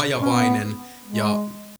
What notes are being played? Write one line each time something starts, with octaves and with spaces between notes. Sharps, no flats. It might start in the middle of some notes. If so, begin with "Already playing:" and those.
C#4
B3
G#3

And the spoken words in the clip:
vajavainen ja